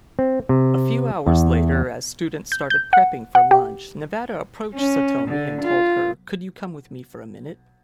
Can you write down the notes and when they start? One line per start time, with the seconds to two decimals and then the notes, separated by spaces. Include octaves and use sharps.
0.19 C4
0.49 C3
1.27 E2
2.52 G6
2.70 G6
2.93 F#5
3.35 F#5
3.51 G4
4.76 C#4
5.28 D3
5.62 F4